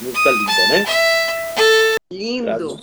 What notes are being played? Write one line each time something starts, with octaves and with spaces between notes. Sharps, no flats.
D#6
A5
E5
A4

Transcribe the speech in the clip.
Música linda, né? Lindo.